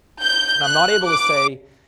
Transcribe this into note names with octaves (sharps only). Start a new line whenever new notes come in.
G6
F#6
D6